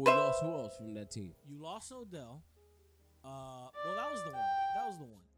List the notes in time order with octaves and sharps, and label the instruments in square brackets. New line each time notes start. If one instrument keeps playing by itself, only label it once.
[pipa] B4 C5 E5
[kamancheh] D5
G5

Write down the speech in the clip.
We lost who else from that team? You lost Odell. Uh, well, that was the one. That was the one.